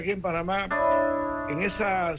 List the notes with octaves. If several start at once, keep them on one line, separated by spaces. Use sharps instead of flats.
D4 E4 C#5 D#5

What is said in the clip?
aquí en Panamá, en esa,